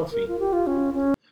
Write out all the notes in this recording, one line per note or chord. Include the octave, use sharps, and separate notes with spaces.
A#4
F4
G4
F4
C#4
C#4